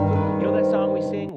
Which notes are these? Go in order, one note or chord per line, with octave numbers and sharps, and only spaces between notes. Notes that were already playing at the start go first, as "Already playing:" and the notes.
Already playing: G2 D#3 G3 D#4
A4
B4
C5